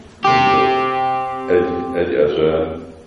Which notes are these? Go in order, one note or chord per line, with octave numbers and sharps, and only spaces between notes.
C4 G4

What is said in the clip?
mennyi volt? Egy, egy ezer,